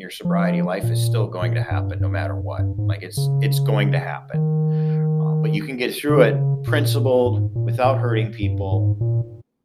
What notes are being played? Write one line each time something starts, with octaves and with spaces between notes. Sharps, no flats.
F3
A#2
A#2
G2
G2
G2
G#2
C#3
D#3
C#3
D#3
C#3
A#2
G#2
A#2
A#2
G2
G#2
A#2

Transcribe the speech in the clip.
your sobriety. Life is still going to happen no matter what. Like it's it's going to happen. Uh, but you can get through it principled without hurting people,